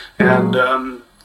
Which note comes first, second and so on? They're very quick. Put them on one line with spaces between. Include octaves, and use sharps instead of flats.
G#3 F#3 A#2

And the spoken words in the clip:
and um,